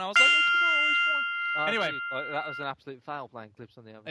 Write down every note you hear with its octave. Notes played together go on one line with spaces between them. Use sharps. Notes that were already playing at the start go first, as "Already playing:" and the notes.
F6 C7 F7